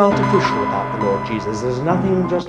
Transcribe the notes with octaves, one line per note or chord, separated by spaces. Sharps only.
B5
C2 C3 G#3 A5
B5
C6
B5
B5
E2 C3 F3 G#3
C6